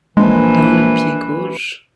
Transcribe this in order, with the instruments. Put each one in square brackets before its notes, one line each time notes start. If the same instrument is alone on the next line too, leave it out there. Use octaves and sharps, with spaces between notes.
[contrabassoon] A#1 [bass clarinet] E3 [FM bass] G#3